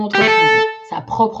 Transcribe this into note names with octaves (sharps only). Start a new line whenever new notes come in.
G4
A3
A4